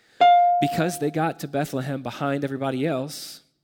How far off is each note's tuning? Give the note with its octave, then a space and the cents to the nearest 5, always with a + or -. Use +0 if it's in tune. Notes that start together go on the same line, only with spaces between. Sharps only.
F5 +15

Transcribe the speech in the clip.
Because they got to Bethlehem behind everybody else,